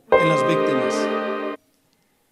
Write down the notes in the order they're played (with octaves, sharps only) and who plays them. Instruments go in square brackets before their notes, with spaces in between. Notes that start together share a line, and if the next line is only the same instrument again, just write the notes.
[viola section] A3 D4 G4 A#4 D#5 [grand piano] C5